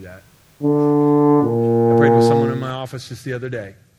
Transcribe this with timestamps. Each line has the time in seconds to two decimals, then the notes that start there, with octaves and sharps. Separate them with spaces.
0.63 D3
1.43 A#2